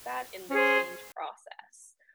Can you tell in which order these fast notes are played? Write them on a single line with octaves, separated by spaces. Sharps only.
C#4 G#4 C5